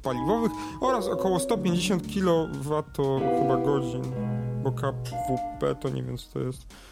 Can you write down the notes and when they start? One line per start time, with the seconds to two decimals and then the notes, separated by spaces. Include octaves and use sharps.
0.06 G#2 D#4 G#5 B5
0.83 F4 F#4 A#4 B4 C#5
1.15 C4 C#5
1.56 D3 F#3 A3 D4
2.02 D2
2.23 F6
3.17 B3 E4 G4 B4 C5 F5
4.12 B2 G#3
5.11 D4 F5